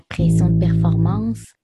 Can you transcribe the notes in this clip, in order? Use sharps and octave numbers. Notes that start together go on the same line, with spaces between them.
A1